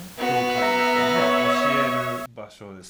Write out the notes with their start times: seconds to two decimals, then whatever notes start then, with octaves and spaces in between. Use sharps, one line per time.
0.18 B3 F#4
0.57 E5 A#5
1.17 C#5 E5